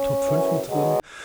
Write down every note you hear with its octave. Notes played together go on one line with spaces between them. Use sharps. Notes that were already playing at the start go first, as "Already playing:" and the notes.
Already playing: C#4
F#2 E3
B2 F#3 G#3